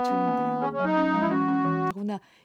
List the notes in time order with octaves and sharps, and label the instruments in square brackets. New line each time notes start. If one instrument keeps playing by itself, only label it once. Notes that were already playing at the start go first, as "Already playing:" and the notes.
Already playing: [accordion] B3
[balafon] C#4
A#3
A#3
[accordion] C#4 [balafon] G#4
[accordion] C#4
[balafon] F#3
[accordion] D#4
[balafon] C#4
G#3
[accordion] E4
[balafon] C#4 [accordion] F#4
[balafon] C#4
E3